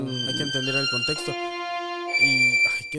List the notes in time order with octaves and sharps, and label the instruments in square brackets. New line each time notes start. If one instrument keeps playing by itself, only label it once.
[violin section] G6
F6
F4
D7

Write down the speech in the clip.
en Hay que entender el contexto. Y, ay, qué